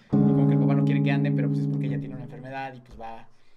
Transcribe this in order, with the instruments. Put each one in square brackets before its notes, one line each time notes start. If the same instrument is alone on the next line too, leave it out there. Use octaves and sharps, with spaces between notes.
[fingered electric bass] D3 G#3 C#4